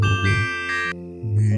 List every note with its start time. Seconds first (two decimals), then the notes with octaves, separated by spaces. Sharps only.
0.02 D6 G6 E7 F7 G7
0.24 G6 B6 C7 D7
0.69 D6 G6 G#6 A#6 C7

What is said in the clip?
ہو گئے۔ میں